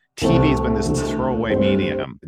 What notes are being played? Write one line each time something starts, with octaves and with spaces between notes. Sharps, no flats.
C2 C3 A3 C4
D2 D3 A3
G2 G3 C4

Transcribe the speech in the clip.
TV's been this throwaway medium.